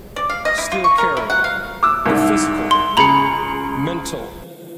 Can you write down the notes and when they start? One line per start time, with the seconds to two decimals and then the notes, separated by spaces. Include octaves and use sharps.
0.16 D5
0.30 F5
0.45 D#5
0.58 E4
0.72 F4
0.84 C#6
0.98 A#4
1.17 E4
1.30 F#5
1.44 F5
1.83 D6 E6
2.06 C2 G#2
2.71 C6
2.97 C#2 G#4 A#5 B5 C#7